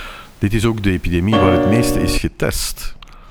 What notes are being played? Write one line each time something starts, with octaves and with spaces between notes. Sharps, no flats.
B2 A#3 D4 C#5 C#6 G7